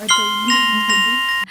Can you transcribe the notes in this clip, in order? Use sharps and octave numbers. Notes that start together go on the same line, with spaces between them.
C6 F6 C7 G7
C6 A#6 F7
C6 A#6 F7
A#6